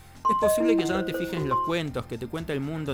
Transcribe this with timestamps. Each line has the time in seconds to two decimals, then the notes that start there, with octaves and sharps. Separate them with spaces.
0.25 C6
0.43 D#5
0.60 E4
0.79 F#5
0.95 C5
1.14 C5
1.37 F#4
1.51 C6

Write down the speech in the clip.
Es posible que ya no te fijes en los cuentos, que te cuenta el mundo